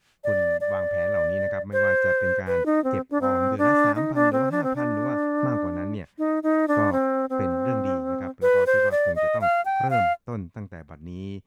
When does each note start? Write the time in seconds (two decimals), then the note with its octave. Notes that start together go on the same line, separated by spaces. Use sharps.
0.24 D5
0.61 D5
1.73 C5
2.47 B4
2.66 D#4
2.84 C4
3.11 D4
3.21 C4
3.58 D4
3.95 D#4
4.15 D4
4.33 C4
4.51 D4
4.63 C4
4.76 D4
6.18 D#4
6.43 D#4
6.68 D4
6.92 C4
7.30 C4
8.42 B4
8.67 C5
8.92 D5
9.16 D#5
9.41 F5
9.65 G5
9.90 F5